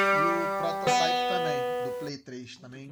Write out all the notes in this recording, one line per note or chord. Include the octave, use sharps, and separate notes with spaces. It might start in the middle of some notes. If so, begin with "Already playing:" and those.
Already playing: G3
B3